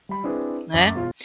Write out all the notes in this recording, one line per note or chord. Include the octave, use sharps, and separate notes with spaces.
G3 B5
C4 D4 E4 G#4 B4
F#2 D6 A6
E1 F4